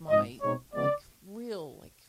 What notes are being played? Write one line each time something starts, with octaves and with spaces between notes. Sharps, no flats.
G#2 F3 G#3 C4 D#5
B2 G#3 C4 D#4 C#5
C#3 F3 G#3 B3 D5